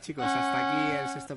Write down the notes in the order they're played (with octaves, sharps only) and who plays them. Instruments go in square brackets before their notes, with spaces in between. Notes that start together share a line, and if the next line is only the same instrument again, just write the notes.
[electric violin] C#4 F#5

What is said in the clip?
chicos, hasta aquí el sexto